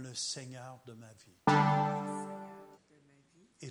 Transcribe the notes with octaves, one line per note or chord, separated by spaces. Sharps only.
D3 G3 D4 A4